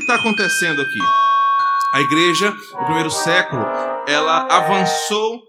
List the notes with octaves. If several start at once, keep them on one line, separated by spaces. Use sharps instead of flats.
D#7
G7
G6
C#6
F#6
B3 A#4 C#5 F#5 A#5 B5
D#4 G4
B3 C4 D4 G#4 A#4 E5
C4
A#4 D#5 F#5 G5 A5 C6